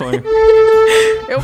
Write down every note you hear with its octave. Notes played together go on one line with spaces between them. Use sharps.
A4